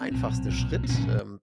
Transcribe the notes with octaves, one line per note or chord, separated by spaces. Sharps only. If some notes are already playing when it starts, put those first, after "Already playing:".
Already playing: C4
B1 A#2
B1 A#2
C4
B1 A#2 C#4